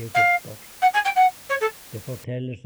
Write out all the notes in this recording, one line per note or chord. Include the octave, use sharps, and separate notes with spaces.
F5
F#5
G#5
G5
F#5
C#5
A4